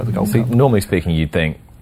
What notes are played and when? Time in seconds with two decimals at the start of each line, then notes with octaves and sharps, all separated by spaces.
0.03 A#2
0.13 F#3
0.22 G#3
0.32 B2